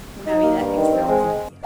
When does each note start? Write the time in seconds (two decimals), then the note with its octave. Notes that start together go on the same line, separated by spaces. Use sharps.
0.25 D#4
0.42 A#3
0.58 G2
0.76 D#3
0.92 C4
1.09 G#3